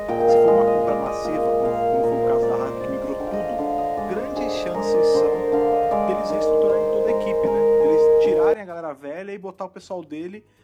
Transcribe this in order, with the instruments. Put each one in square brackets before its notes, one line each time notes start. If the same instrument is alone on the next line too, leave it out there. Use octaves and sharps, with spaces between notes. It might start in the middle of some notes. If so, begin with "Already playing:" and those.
Already playing: [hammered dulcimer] G#3 D#5
A#2 G5
G5
F5
G#3 D#5
D#5
G#3 D5
D#5
A#2 F5
A#2 F5
A#2 A#4
C5
G#3 D5
C5
G#3 D5
D3 G5
F5
D#5
F5
D3 F5
D#5
G#3 D5
C5
D3 G#4
G#4
G#3 A#4
D5
D3 C5
A#4
D3 F5
D#5
G#3 D5
D#3
D#3 C5
G#3 A#4
G#3 A#4
G#4
D#3 A#4
D#3 G#4